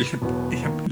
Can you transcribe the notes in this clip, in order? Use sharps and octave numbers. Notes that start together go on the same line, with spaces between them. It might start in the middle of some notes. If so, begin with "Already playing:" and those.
Already playing: B4
E1 E2 B2 F#3 B3
D#3 A#3